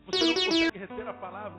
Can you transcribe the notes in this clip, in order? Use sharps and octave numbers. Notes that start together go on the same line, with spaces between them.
F#4
E4
F#4
E4